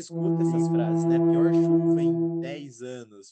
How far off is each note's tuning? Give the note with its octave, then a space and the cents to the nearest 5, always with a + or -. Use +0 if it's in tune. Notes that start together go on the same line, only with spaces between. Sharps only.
E3 +0 E4 +35